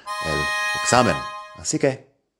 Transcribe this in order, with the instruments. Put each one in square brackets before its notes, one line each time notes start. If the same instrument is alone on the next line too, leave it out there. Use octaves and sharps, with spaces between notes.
[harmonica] D#5 G#5 C6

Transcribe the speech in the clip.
el examen. Así que